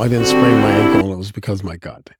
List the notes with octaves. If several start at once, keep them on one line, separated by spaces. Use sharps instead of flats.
D3 G3 C4 F#4
E4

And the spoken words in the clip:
I didn't sprain my ankle and it was because of my gut.